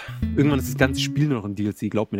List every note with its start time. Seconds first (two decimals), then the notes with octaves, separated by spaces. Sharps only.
0.08 B2
0.22 E2 A3
0.38 B2 A3
0.52 E2 B3
0.67 C#3
0.82 E2 C#4
0.97 C#3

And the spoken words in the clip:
Irgendwann ist das ganze Spiel nur noch ein DLC, glaub mir.